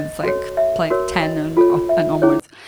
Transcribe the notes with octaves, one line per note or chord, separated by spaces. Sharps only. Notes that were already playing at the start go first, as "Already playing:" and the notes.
Already playing: D#5
F#4 A4 C#5
E5
F#4 A#4 C#5
D#5
F4 A4 C#5
E5
C#4 E4 G#4 C#5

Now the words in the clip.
was like 10 and up and onwards.